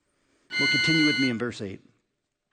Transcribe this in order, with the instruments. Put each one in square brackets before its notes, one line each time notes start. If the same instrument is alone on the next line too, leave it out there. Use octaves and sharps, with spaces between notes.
[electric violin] F#6 C7